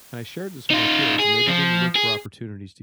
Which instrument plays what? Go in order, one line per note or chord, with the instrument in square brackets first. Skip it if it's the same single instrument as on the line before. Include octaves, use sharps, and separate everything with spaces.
[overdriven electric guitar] D#4 F4
G#4
F3
G#4